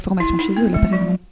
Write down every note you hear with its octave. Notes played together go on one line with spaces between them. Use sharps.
E4
D#4
B3
G#3
F#3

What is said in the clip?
formation chez eux. Là, par exemple,